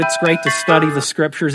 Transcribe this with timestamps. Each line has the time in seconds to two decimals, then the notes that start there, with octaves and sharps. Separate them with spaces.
0.02 E5 G5 B5 E6 G6 D#7
0.25 F#6 D#7
0.46 C#6 G6 A6 B6 C7 F#7
0.68 A4 G#5 D6 D#6 F6 F#6